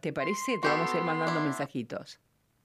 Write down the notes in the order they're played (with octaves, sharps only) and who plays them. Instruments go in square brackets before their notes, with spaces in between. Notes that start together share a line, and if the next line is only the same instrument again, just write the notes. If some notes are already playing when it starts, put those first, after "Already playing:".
[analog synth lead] C6
[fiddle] B3 [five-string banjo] F#4 G4 A4 [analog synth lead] C6
[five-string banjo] D4 E4